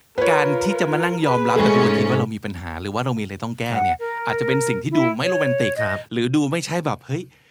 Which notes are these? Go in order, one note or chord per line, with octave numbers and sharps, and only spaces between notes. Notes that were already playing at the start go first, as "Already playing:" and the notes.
F4 A#4 B4 C#5
G#4 B4
G#2 A3 C#4 G#4
F#5
A#4
E4
C#5
D#5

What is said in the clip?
การที่จะมานั่งยอมรับกันทุกอาทิตย์ว่าเรามีปัญหา หรือว่าเรามีอะไรต้องแก้เนี่ย อาจจะเป็นสิ่งที่ดูไม่โรแมนติกครับหรือดูไม่ใช่แบบเฮ้ย